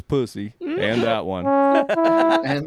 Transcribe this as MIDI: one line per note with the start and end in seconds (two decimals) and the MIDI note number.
1.44 1.81 61
1.96 2.39 64